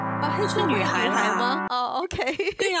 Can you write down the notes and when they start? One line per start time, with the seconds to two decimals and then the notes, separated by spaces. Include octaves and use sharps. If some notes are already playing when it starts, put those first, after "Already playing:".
Already playing: A2 E3 G3 C4
0.89 G3 D4 F#4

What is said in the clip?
啊，黑社会女孩吗？哦，OK，对呀。